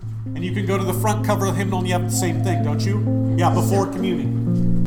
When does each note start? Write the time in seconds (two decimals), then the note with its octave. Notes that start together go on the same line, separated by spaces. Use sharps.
0.03 A2
0.26 C4
0.50 A2
0.73 A3
0.96 A2
1.20 C4
1.43 A2
1.67 A3
1.90 A2
2.13 C4
2.37 A2
2.60 A3
2.83 A2
3.07 C4
3.30 A2
3.53 A3
3.77 C#4
4.00 A#3
4.24 A#2
4.47 F3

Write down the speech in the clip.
And you can go to the front cover of the hymnal and you have the same thing, don't you? Yeah, before communing.